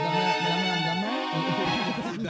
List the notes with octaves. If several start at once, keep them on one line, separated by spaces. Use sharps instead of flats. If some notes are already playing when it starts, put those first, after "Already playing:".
Already playing: D#4 A4
F#5 A5
C4 D#4 F#4
E5 G#5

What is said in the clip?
no es de Dumber and. Dumber.